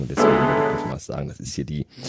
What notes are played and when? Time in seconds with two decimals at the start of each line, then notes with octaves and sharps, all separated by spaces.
0.17 D3 F#3 G#3 B3 E4 A4